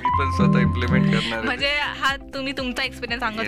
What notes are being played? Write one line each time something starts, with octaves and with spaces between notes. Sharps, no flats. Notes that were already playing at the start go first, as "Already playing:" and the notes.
B5
F2 C6
D#3 G3
F2
D#3 G3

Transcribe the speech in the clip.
मी पण स्वतः इम्प्लिमेंट करणार म्हणजे हा तुम्ही तुमचा एक्सपिरियन्स सांगत.